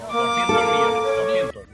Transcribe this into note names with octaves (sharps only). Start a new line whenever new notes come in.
A#3 D6
A#3 A4
C#5